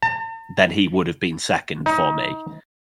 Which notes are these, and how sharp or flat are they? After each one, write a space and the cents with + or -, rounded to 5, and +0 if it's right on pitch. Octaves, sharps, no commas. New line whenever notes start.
A5 +45
D#4 +30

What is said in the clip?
then he would have been second for me